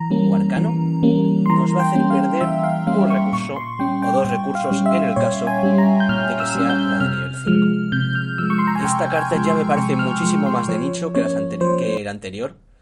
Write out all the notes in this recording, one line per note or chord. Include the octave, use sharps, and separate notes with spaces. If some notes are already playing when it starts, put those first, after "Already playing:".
Already playing: E3 A#5
G3 A#3 C#4
E3
G3 A#3 C#4
C6
E3 A#5
G5
G3 A#3 C#4
F5
E3 E5
F5
G3 A#3 C#4 F5
C#6
A#2 C#6
C6
G3 C#4 G5
G5
A#2 G5
F5
G3 C#4
E5
A#2 C#5
G#5
G3 C#4
A#5
G6
A#2 F6
E6
G3 C#4
G6
C3 F6
F3 G#3 F6
C3 G6
F6
F3 G#3 E6
C#6
C6
A#5
G#5
C3 G5
G#5
F3 G#3
C6
C3 C#6
F6
F3 G#3 C#6
C6
F3 C#5
A#3 C#4 C#5
F3 C5